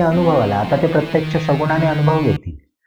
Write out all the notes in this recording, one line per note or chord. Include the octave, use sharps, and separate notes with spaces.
C3
F3
E3
E3
D#3
D3